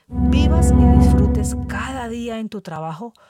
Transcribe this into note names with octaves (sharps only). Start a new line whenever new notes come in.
F1 C#2 F#2 B3